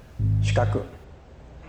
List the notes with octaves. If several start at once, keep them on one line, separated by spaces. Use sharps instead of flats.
G#1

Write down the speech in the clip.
資格。